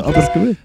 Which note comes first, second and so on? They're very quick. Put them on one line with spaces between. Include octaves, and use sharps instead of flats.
F#4 B4 F5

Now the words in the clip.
aber das gut.